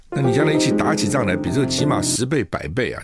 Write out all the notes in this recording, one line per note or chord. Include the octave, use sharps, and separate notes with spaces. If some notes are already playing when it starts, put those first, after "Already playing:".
F4
F3 G4
F3 D#4
C4 D#4
G#3
G#3
D3
C4
D3
C3
F2
F3 D4
C3 D#4